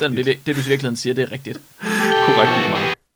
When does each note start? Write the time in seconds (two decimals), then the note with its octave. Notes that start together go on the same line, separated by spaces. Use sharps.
1.85 A4
1.99 G4 A4
2.12 B2 G5
2.45 B2 D#3 F3 F#4 A4
2.58 E3
2.76 B3 G4 G#4 E6